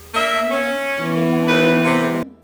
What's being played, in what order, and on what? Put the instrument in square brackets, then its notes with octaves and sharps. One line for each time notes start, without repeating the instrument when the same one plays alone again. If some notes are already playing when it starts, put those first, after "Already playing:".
[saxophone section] A#3 D4 E5
C#4
[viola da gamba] E3 B3
[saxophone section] D#2 B4
C3